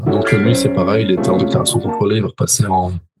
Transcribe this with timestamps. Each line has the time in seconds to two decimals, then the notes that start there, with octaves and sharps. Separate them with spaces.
0.06 E4 F#4 G4 A4 C#5
0.24 F6 G#6 A6 B6 C7 D7
0.43 F#2 C#4 C5
1.17 C3 G#3 A3 C#4 F4 A4
1.53 F#4 D5
1.84 A#3 A5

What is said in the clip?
Donc, lui, c'est pareil, il était en déclaration contrôlée, il va repasser en,